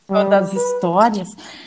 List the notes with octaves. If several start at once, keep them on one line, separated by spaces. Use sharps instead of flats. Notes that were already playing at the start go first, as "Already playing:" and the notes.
G3
B4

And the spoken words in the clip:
sou das histórias.